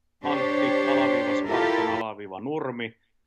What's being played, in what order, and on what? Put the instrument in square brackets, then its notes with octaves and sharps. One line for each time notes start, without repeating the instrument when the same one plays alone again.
[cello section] D4 G4 C5 C#5
E4 F4 G4 A4 A#4